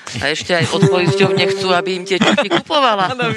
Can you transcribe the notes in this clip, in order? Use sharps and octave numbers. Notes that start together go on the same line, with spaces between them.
G3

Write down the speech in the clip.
a ešte aj od poisťovne chcú, aby im tie čipy kupovala.